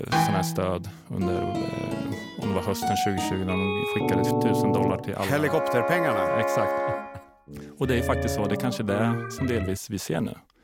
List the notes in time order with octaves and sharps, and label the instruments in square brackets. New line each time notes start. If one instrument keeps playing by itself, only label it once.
[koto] E3 G5 G#5
[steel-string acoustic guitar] F4
E4
C#4
B4
A#3
F#5
D#4
[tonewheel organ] G#4 C#6 D#6
A#2 C#3 B3 D4 F#4 A4
[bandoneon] G#3 C#4 F4
[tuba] D2
[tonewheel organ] E2 D5 [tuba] C#3
[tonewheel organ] G3
[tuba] A#2 [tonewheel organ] G4
[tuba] D#1 [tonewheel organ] F#2 E5